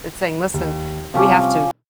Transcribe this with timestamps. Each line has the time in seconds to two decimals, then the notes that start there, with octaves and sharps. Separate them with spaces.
0.54 D#2
1.14 C3 F3 G3 C#4 G4 D6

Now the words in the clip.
It's saying, listen, we have to